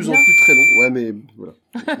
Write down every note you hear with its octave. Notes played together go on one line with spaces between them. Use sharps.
D7